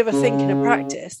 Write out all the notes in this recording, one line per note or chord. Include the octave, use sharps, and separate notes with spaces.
C#3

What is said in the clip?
of a think and a practice.